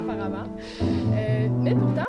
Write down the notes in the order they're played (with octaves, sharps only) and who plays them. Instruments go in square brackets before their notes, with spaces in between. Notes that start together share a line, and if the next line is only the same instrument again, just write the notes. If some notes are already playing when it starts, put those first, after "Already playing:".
Already playing: [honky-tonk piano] E3 A3 E4
[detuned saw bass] G2
[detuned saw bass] F#2 [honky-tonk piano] C3 G3 B3 E4
[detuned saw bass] A2
B2
[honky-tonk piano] C3 G3 D4